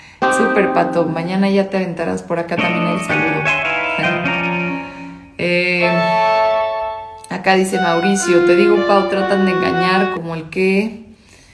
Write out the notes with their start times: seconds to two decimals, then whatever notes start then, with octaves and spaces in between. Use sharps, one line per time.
0.22 C4 D#4 G4
2.58 A3 D4 E4 C#5 D#5
3.09 D4 G4 C#5 F#5 G#5
3.45 C#5 E5 G#5 C6
3.65 D#4 E4 B4 F5
4.03 F4 C5 D#5 G5
4.24 F3 C#4 D5 A#5
5.80 A4 C#5 E5 A5
7.75 F#5
8.20 F4
8.76 D5
9.17 F#4
9.74 F#4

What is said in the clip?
Super Pato, mañana ya te aventarás por acá también el saludo. eh, Acá dice Mauricio, te digo, Pau, tratan de engañar como el que,